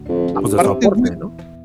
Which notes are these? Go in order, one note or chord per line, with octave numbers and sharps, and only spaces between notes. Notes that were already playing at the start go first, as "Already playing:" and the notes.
F2
G2
C3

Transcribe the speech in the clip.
Pues de su aporte, güey, ¿no?